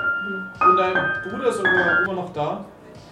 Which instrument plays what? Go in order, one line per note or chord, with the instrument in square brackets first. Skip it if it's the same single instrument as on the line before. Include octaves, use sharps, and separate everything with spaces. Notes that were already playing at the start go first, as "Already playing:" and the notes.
Already playing: [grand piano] F6
D#6
G6
G#6
G6
F6